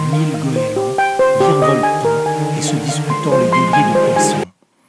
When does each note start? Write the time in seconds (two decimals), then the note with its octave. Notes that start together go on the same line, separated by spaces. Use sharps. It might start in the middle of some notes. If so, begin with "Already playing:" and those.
Already playing: D#3 C6
0.13 F5
0.34 F5
0.56 C5
0.76 G4
0.98 G5
1.19 D3 C5
1.40 G4
1.62 D#5
1.83 D#3 G#5
2.05 A#4
2.15 D3
2.26 G#5
2.46 D#3 G#5
2.68 F5
2.78 D#3
2.89 F5
3.10 F3 G#3 C6
3.32 C5
3.53 C6
3.73 D#3 G3 G#5
3.95 C5
4.06 D3 F3
4.16 G#5